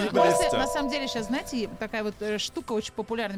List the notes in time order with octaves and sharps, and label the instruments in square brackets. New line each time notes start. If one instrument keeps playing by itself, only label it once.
[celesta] B4 D5 E5 F5 B5